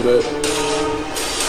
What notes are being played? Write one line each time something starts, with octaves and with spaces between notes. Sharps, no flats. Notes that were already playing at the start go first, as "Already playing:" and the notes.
D#3 D4 A4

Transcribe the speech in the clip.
bit.